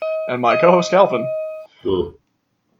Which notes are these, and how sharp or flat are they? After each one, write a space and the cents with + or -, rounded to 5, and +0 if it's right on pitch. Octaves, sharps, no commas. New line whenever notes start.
D#5 +30
D#5 +15